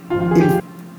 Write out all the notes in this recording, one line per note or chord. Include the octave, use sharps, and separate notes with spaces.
G#1 G#2 F3 F4
F4
G#4
G4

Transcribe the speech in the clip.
el,